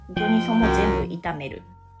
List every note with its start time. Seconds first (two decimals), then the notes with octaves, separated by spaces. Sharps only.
0.17 G#2 B2 F3 G5
0.62 C2 F#2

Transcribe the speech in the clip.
魚にそも全部炒める。